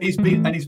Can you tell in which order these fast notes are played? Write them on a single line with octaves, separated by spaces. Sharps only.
G#3 E3 F#3 A3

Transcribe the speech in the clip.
he's been and he's